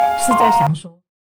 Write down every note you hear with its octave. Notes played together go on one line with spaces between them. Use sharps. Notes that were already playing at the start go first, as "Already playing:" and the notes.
Already playing: F5 G#5
C6
F#5 A#5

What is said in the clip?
是在想说，